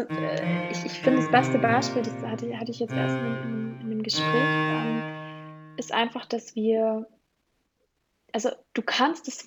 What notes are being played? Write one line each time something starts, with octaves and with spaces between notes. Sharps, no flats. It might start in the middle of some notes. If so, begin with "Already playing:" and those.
D#3
F3
D#3
C3
A#2
C3
D#3